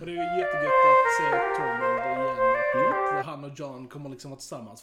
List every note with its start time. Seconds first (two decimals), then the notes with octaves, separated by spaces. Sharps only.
0.17 F5
0.42 D5
0.67 C5
1.04 A#4
1.33 F4
1.42 G4
1.60 A#4
1.80 C5
1.98 F5
2.16 C5
2.36 C5
2.54 D5
2.73 C5
2.92 G4